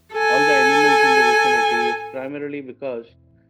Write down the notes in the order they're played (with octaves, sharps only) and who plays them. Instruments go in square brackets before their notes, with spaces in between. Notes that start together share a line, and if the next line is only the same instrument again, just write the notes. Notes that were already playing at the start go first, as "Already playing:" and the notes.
[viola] A4 G#5